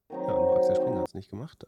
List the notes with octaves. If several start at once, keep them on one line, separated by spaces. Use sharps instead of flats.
D#3 F#3 C4 D#4
D#3 F#3 C4 D#4